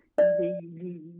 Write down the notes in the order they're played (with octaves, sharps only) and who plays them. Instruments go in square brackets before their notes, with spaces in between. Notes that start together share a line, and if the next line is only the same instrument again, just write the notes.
[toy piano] D5